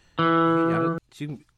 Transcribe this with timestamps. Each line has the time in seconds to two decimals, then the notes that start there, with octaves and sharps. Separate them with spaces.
0.19 E3